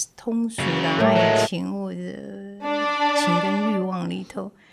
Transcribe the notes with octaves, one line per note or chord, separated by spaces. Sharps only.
F#2 C#3
A2 A#4
F#3 G#3
D4 D5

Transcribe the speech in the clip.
通俗的爱情或者情跟欲望里头。